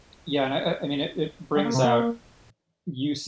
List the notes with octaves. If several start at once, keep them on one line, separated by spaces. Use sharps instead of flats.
G3
A#3
C3
A#3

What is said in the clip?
Yeah, and I, I mean, it, it brings out use